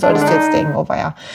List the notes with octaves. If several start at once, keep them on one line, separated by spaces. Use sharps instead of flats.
D4
G#3
D3
D4
D#4